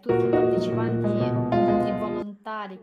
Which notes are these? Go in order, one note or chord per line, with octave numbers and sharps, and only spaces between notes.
A#2 F#4 A#4
A#2
D#4 F#4
A#3
F#3
A#2
A#2
G#3
B2
B2
G#3 F4
G#3